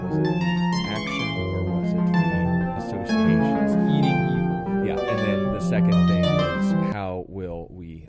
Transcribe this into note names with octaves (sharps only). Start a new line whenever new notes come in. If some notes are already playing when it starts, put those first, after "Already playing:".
Already playing: C3 F#3 G#5
D#3
F3 A5
F3 A#5
F3 A#5
C#2 C6
C6
E3
C#6
C#3 D6
E3 C6
F#2
F#2
F3
G#3
F3
E3 A5
F2
C3
C4
A#2
A#2
A3 G#5
E3
C#3
G#3
F3
D3
F3 G5
C3
F3
A#2
G3
B3
B2 D5
C#5
G3 D5
G3
C3
F3
F3
F2 D#5
F2 D#5
D3 D5
C4 C5
G3
E3